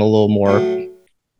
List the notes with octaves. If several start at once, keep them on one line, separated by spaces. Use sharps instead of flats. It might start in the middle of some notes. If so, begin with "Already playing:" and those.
A2 F#3 A3